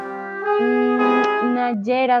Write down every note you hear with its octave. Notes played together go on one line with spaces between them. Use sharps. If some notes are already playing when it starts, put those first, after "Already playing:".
Already playing: G3 C4 F4 G4
G#4
G#3 C4 E4 G4 G#4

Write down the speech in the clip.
Mm, Nayera